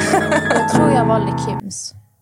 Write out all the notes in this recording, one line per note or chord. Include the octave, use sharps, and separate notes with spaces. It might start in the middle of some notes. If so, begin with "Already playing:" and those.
Already playing: F#2 D#3 G#3 G#6
G#6
A6
G#6
A5
E2 C3 E3 A3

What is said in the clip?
Jag tror jag valde Kims.